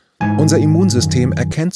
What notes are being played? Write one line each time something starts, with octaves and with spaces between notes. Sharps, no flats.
G#2 E3 G#5
F#2 D#3 F#3